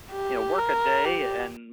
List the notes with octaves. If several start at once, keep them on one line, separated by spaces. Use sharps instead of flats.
G4
A#4
G4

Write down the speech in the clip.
you know work a day and